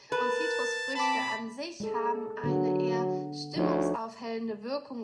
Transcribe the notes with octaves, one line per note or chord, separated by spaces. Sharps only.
A#4 B4 A5
C4 A5 B5 D6
G#3 A4
D3 F#3 B3
D2 F3 D#4 C#5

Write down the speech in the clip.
und Zitrusfrüchte an sich haben eine eher stimmungsaufhellende Wirkung.